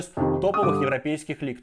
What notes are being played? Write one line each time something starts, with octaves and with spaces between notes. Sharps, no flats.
F2 C3 D#3
D#6
G2 D3 D6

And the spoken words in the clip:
из топовых европейских лиг.